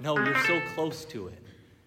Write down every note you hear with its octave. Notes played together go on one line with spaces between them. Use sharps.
G#3
D#4
C4
A4